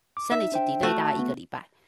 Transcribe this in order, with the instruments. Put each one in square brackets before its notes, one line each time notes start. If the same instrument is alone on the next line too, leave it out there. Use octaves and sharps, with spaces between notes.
[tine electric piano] D6
[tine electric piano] D#4 [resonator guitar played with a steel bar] E5
[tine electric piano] D4 C5 G5
[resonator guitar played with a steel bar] A3 F#4
[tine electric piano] A5
B3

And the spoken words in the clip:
生理期 delay 大概一个礼拜，